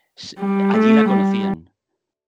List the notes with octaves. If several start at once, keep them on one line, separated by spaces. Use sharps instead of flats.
G3
A3
G3